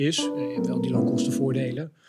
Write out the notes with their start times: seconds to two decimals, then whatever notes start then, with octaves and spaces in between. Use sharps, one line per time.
0.18 D4 B4
0.56 F#3 A3 B3 C4 A4 A#4
0.93 A#2 G#3 A#3 B3 C#4 E4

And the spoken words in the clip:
is. je hebt wel die loonkostenvoordelen.